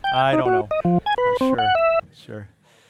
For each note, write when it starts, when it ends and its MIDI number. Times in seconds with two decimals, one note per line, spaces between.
0.04 0.22 79
0.33 0.41 63
0.46 0.61 66
0.71 0.80 75
0.85 0.98 53
1.06 1.14 80
1.18 1.37 71
1.41 1.54 60
1.58 1.75 78
1.75 1.99 76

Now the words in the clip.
I don't know. Not sure. Sure.